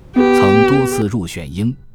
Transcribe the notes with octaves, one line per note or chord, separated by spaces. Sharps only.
B3 G4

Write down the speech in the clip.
曾多次入选英。